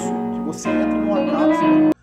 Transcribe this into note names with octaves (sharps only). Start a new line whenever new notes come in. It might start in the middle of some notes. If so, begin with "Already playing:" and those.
Already playing: A#2 F#3 F#4 G#4
A#2 G3 D#4 F4
C#4
D4
D#4
E4
G#2 D#3 F#3 D#4 F4